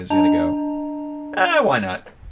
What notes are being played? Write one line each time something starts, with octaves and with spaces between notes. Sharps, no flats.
D4 D#5 A5 A#5 F7